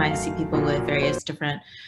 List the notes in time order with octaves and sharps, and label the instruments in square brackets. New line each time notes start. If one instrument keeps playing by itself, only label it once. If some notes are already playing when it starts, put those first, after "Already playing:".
Already playing: [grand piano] F#2 D#3 F#3 A3 F5
F5
A#1 A#2 F#3 A#3
C#5
C5